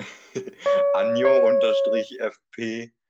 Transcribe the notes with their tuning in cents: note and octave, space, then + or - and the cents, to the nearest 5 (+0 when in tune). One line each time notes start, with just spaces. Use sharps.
C#5 +35
C#5 -15